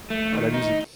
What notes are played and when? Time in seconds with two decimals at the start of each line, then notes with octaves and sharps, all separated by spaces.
0.10 A3
0.33 D#3
0.54 D#4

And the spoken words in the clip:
à la musique.